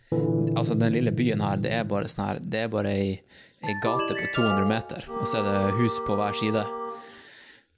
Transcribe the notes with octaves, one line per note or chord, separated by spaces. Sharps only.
A#2 D3 E3
A5 A6
E4 G4 D#5 B5 D6
G4 D5 G#6 E7 F#7
A6 B6 C#7
F#4 C5 D#5 D6 F6 F7
A4 F5 G#5 D6
A#3 G4